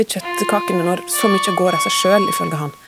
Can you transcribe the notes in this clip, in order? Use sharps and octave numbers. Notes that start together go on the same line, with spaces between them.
F4
D5 C#6
C#6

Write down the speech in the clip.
i kjøttkakene når så mye går av seg sjøl, ifølge han?